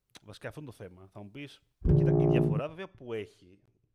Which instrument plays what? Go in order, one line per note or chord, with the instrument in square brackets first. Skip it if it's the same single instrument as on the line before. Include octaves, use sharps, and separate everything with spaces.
[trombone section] A#1 [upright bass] D3 E3